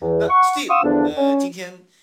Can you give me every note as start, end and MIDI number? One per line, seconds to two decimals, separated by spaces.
0.01 0.28 40
0.01 0.28 52
0.29 0.54 78
0.29 0.54 85
0.70 0.81 77
0.70 0.81 78
0.70 0.81 84
0.70 0.81 85
0.70 0.81 87
0.70 0.81 88
0.84 1.06 40
0.84 1.06 50
0.84 1.06 53
0.84 1.06 59
0.84 1.06 62
1.17 1.44 61